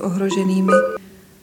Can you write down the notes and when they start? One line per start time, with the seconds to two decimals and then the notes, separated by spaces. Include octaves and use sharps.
0.31 F4
0.68 A4 C5